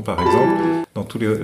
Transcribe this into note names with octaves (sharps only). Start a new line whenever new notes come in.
B5
G3 A5
E3
E3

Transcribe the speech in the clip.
Par exemple, dans tous les,